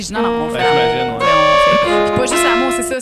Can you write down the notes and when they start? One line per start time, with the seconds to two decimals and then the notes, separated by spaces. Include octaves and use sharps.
0.15 A#3
0.59 A#4 F#5
1.20 C#5 D5
1.85 G#3 F4
2.31 F4 E5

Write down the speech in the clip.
Je dis, non, non, on fait Ben, l'amour. j'imagine, ouais. On fait. Puis pas juste l'amour, c'est ça.